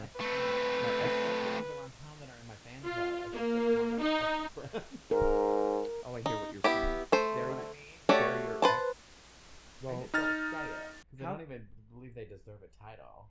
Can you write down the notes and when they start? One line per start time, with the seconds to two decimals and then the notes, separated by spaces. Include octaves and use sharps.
0.20 A3 C4 B4
2.85 F4
3.33 A#3
4.01 D#4
5.11 G#2 A#4
6.26 D#4
6.64 B3 E4 G4
7.12 A3 C5
8.09 A3 F#4 G4 C#5 D5
8.62 B4 C5 A5
10.14 D#4 F6 A6